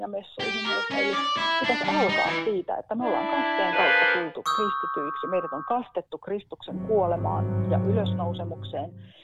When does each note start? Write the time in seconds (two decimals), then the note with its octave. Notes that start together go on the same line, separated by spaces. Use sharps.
0.40 G4
0.65 A#4
0.91 C#4
1.13 D5
1.38 E4
1.64 D4
1.84 G3
2.09 D#4
2.25 E3
3.02 D4 E4
3.72 F3 A#3 D4 G#4 B4
4.46 C#6 D#6 E6 G6
6.68 G#1 G2 C3 F#3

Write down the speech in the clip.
ja messuihin. Eli pitäisi alkaa siitä, että me ollaan kasteen kautta tultu kristityiksi. Meidät on kastettu Kristuksen kuolemaan ja ylösnousemukseen.